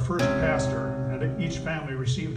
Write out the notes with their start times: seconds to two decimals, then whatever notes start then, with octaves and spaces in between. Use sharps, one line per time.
0.19 G#2 C3 C#4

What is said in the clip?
first pastor, and each family received